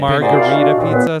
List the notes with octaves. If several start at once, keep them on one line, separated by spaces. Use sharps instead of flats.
E4 F#4 G#4 A#4 C5 D5
D#2 C3 E4 F4 D5 F5
G#3 D4 F#4
D#2 A#2
A#2 F#3 B3 B4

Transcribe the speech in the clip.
margarita pizza.